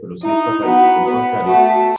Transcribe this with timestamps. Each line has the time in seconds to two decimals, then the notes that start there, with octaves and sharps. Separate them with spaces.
0.23 D#4 E4
0.64 B3 F#4
1.05 B3
1.46 A3 F#4